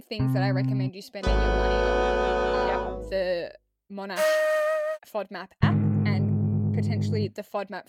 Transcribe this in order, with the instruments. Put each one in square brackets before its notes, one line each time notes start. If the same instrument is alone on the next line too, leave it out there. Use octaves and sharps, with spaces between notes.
[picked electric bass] C3
[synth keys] G#1 B4 [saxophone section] F#3 A3 B3
[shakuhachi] D#5
[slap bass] G#2 D3 D#3